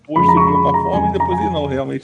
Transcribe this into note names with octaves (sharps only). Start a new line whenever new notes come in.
F2 C#3 F3 G#3 B5
A#5
C#6
B5
B5
A#5
F2 C#3 F3 G#5
A#5
G#5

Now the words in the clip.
posto de uma forma e depois, não, realmente